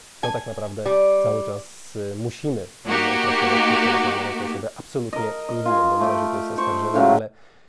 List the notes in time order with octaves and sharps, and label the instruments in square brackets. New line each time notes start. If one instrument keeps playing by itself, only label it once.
[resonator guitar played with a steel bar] G#5
G3
[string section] A#3 D#4 F#4 G4
[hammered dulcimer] A#4 D#5
D#5
F4 G#5
A3 G4
C5 C#6
A2 C#3 F#3 G#3